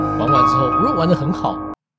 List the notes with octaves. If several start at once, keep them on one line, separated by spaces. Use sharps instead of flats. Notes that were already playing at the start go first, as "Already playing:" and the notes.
Already playing: G#1 G#2 D#3 D#6
D#6
C#6
D#6
D#6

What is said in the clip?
玩完之后，如果玩的很好，